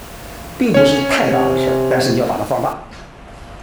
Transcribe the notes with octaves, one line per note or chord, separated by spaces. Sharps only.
C#4 C#5
C3